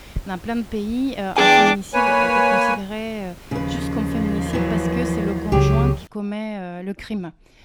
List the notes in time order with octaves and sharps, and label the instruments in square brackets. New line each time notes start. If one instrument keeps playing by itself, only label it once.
[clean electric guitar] E2 G#4 G#5 [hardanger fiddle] D4 D6 [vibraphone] G5
[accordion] A#3 B4 C#5 G#5
[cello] D#2 F3 [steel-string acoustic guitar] C#3 B4
[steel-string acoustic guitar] E3 F#3 B3
[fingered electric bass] C#2 C#3 [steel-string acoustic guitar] F#3 G4 G#4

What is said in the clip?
dans plein de pays, euh, un féminicide est considéré euh, juste comme féminicide parce que c'est le conjoint qui commet euh, le crime